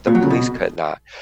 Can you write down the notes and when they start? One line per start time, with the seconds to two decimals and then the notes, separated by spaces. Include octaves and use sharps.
0.07 A#2
0.15 F#3
0.23 C#3
0.30 B2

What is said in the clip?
The police could not.